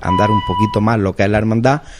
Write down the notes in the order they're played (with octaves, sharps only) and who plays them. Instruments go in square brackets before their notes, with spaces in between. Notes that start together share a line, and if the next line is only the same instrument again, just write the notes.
[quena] B5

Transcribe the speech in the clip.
andar un poquito más lo que es la hermandad,